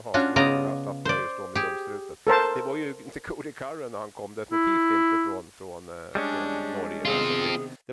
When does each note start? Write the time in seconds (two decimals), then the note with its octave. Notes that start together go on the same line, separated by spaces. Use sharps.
0.14 C#4 D4 F4 F#4
0.36 C#3 B3 F4 D5 D#5 A#5
1.05 C5 D5
1.55 G4 G#4
2.27 A4 A#4 C5 A5
4.52 E4
6.15 G3 G#3 C#4 D4
7.05 C3 D#3 B3 C4 F4 G#4